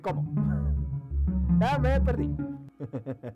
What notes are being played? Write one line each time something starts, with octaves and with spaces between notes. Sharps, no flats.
D3
D3
G#3
D2
C#2
C#3
C#3
C#2
C#2 F#3
B2
F3
B2
D3
C#2
D2 F#3
C#3
D4
C#3
C#4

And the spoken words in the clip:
¿cómo? ya me perdí.